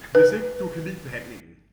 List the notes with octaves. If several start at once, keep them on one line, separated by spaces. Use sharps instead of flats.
B4